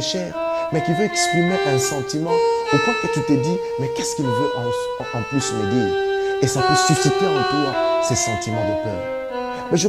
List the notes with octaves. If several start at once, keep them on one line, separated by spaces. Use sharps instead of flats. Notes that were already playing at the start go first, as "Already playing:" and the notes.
Already playing: D#4
E4
F4
F4
G4
A#4
A4
A#4
B4
B4
A4
G4
F#4
G4
F#4
E4
F4
D#4
C4
B3